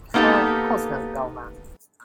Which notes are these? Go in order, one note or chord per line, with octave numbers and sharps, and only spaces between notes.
A#3 B3 D#4 G4 A4